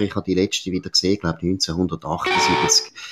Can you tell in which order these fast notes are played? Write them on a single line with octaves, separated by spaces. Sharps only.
F#4 G5 A#5 A4